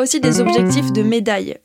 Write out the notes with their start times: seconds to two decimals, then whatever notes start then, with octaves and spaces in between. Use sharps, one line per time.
0.23 D#3
0.35 F#3
0.46 F4
0.58 F#3
0.69 C3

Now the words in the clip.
aussi des objectifs de médailles,